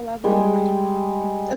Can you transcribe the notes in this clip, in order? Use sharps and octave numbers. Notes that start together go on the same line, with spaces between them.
G3 G#3